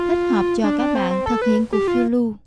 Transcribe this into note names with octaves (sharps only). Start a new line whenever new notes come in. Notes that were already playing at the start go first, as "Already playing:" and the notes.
Already playing: F4
D4
D4
C4
C4
A4
B4
G4
F4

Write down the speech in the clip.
thích hợp cho các bạn thực hiện cuộc phiêu lưu.